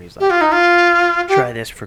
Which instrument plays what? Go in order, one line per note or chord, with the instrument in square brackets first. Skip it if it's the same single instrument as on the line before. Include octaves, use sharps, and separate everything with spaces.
[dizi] G4
F4
D#4
F4
G4